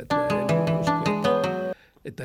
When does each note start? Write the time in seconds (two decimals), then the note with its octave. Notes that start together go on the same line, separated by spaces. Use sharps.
0.10 D4 D5
0.30 G#3
0.49 E3
0.67 E3
0.87 D4
1.06 G#3
1.24 B3 C#5
1.44 F#3